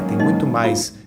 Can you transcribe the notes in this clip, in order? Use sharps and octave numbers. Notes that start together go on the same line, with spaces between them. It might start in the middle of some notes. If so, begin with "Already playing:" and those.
Already playing: G#2 D#3 F#3 A#3 C#4
D#4 D#5
F4 F5